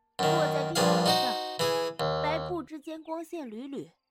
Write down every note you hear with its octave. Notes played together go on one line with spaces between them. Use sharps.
F#2 D#3
A#1 G2 F3 G#4 F5
D#4 F#4 C5
E3 G#4
D#2